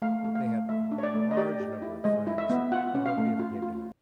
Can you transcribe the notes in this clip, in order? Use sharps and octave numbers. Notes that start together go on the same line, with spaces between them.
A3 F5
A3
F5
A3
A3 E5
D4
C#5
D5
A3
D#5
G4 D5
G4
E4
G#3 D#5
E4
E5
B3
F4 F#5
C#4
F5
A3
F4
F4